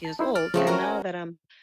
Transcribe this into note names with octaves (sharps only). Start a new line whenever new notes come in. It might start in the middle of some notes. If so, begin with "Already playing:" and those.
A5
D#4 E4 C5
D5 F6
C#3 F3 A3 C4
C#4 F#4 A#4
G#5